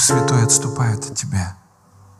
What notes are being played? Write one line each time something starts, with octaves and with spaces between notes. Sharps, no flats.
C#3 F4 A4